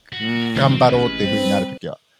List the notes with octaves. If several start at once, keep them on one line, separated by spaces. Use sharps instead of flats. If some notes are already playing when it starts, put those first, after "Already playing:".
F#4
D#3 F3 G3 C4
A1 C3 G#3 C#4 B4
G3 C4